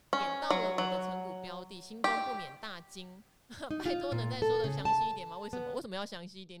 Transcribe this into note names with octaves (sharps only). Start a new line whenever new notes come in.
C#4
F#3
F#3
G4
D#4
F4
A#2
A4
C#3
A5
B3